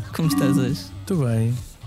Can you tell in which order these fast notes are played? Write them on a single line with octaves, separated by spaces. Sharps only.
C#4 D4 F#3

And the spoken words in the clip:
Como, como estás hoje? Estou bem.